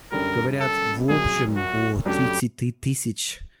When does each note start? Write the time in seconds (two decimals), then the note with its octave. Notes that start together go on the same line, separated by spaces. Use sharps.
0.12 F#2 D3 G3 A#4
0.61 A4
1.09 C2 A#2 F#3 G#4
1.57 F#4
2.05 F2 C#3 F#3 A3 D4 G4